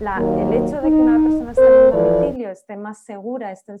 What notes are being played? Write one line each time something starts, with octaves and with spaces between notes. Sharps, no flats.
D#2 F#3 A#3
D#4
C4 A#4 C5
E3 F3 A4 B4 D5